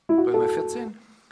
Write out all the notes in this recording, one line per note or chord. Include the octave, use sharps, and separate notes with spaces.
E4
F#4
A4